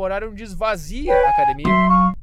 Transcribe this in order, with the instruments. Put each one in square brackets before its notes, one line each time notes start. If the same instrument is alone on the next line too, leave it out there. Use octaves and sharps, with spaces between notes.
[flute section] B4 C#5 G5
G#5
[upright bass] F#3 [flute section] E5 C6
[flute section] F5 C#6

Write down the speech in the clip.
horário onde esvazia a academia.